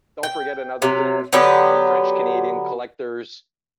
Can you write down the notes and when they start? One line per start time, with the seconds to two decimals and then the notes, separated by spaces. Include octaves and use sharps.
0.23 G5
0.82 C3 F#3
1.33 D3 F#3 B3 G4